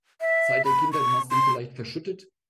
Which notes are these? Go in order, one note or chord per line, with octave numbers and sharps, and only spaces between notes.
E5
B5
C#6
C6